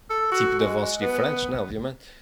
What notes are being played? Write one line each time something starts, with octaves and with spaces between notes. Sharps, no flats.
A4
F#4
G#3
B3